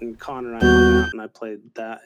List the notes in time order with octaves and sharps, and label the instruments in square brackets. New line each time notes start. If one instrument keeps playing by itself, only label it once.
[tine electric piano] D#2 G3 B3 [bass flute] F#4 [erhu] G6